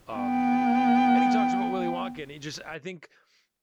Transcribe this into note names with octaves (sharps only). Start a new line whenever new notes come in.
B3 G5